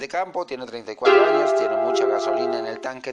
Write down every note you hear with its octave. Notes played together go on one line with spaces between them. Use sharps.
F4 G4 G#4 E5 F5